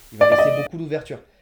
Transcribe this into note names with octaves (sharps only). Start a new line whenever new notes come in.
D5
D5
D#5